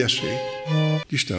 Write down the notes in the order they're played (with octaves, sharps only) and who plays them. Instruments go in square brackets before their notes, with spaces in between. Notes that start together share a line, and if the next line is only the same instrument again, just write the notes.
[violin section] G#4 C5
[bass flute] D#3 [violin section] B4 D5